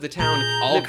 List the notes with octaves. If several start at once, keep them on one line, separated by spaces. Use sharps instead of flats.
A#2 F4 G#4 A#5 G6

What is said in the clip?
the town, All they've got-